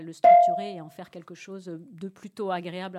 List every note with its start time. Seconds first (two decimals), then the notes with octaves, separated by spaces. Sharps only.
0.24 E5 F5